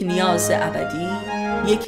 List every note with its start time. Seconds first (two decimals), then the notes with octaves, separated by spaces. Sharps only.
0.07 G#3 G#5
0.26 G#2 D#5
0.43 G#3
0.60 G#2
0.76 G#2 F5
0.94 G#2
1.10 G#3 A#5
1.27 G#3 G#5
1.45 D#2 F5
1.52 A#4
1.61 D#3 G#4